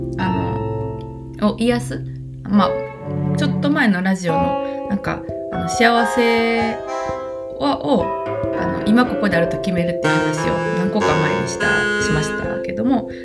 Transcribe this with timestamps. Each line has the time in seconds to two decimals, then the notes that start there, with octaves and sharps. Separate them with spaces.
0.19 A2 A5 A#5 E6
2.55 A4 C#5
2.99 G2 D3 F#3
4.29 C#4
5.52 F#5 C#6 E6
5.95 G#4 C5 A#5
6.56 D#5 G#5
6.87 C4 E4
8.00 E4 D#5
8.26 A2 C3
8.53 D#3 E4 F#4
8.77 E3 G#3
9.03 C#3 A3 D4
9.31 F3 C#4 C5
10.04 D#3
10.37 E3
11.01 F#2
11.60 G#3